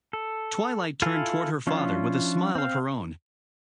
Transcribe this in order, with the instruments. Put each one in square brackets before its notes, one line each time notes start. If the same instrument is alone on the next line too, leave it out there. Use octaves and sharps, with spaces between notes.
[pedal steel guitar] A4
E4 F4 A4 F5 G#5
F3 C#4 D4 E4 F4
C4 F5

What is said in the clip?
Twilight turned toward her father with a smile of her own.